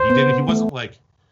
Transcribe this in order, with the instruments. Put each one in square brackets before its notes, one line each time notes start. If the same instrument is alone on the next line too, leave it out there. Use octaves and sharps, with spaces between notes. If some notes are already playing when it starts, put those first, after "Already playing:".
Already playing: [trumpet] C5
[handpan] B3
A3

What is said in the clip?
He didn't. He wasn't like,